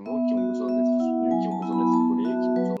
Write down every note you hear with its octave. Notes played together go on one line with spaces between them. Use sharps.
B3 E5
F#4
B3 E5
E4 F#5
F#3 G#5
A5
B3 E4
B5
B3 A5
F#4 E5
F#3 B4